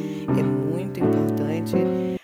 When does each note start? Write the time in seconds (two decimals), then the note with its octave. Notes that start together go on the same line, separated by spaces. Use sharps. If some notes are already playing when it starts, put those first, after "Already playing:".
Already playing: D#3 G3 D4
0.28 C3 G3 D4
1.00 A2 A3 D4 F#4
1.73 F#3 C4 F#4